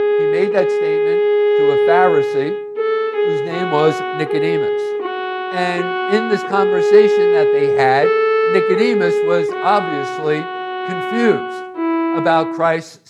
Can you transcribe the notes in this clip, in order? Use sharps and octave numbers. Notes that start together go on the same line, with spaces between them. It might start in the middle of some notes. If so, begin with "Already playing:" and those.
Already playing: G#4
G#4
A4
G#4
F#4
G#4
F#4
F#4
G#4
A4
G#4
F#4
F#4
E4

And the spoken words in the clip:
he made that statement to a Pharisee whose name was Nicodemus. And in this conversation that they had, Nicodemus was obviously confused about Christ's